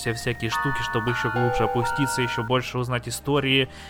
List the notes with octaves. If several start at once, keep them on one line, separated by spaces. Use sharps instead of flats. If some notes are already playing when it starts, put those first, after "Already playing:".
A#6
A#5 C#6 D#6 F#6 A6
A5 F6 F#6
B4 G5 G#5
A#5 F6 F#6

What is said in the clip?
себе всякие штуки, чтобы еще глубже опуститься, еще больше узнать истории.